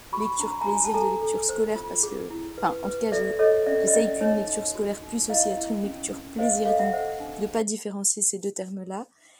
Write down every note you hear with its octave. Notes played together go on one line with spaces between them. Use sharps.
F#4 B5 C#6
D4 A#5
B5
G#5 A#5
F#4
G#5
A5
A4 G#5 A#5
A4
C5
F4
G#4
E4
B4
B4
A4 D5 E5
A4 C#5 D#5
C#4 D5 E5
D#5
C#4 D5 E5
D#4 C#5 D#5
D#4
F#4
D#4
E4 D#5 F5
E4
C#4
C#4
C5 D#5 F5
A4 D#5 F5
E5 F#5
C5 E5 F#5
D4